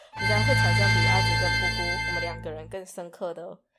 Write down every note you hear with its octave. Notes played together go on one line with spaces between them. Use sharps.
A1 A5 G6 C7